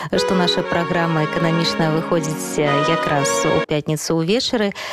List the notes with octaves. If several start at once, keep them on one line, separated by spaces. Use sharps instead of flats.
F#3 C#4 G#4 B4
A#4 C#5
D#3 G#3 C#4
D#3 F#3 A#3 C#4
B4 D#5
E3 A#3 C#4 A#4 C#5